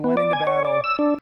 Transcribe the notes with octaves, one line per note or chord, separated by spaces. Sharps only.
B3
D5
G#5
C#5
D5
E6
D4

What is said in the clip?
went into battle